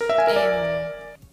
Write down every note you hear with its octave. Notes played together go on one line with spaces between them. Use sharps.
A#4
E5
G#5
A#4
D5